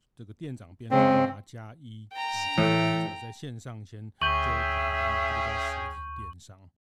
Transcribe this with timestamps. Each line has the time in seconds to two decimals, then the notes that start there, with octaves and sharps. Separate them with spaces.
0.91 C#3 G#3 C4
2.13 G5 A#5
2.58 A2 E3 A3
4.21 D2 C#4 G#4 E5 G5 C#6 G6 F#7